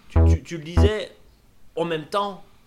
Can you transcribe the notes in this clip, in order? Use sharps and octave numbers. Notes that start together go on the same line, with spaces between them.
E2
E2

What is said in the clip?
tu, tu le disais, en même temps,